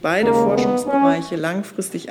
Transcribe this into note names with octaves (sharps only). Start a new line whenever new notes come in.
D#2 C#3 G#3 A#3
B3
C#4